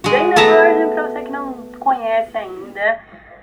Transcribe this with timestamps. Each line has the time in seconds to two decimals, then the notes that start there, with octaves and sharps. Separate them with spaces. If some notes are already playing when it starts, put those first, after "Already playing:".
0.04 G#3 F#4
0.36 A3 B3 E5 A5 A#5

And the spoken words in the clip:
Jane the Virgin, pra você que não conhece ainda,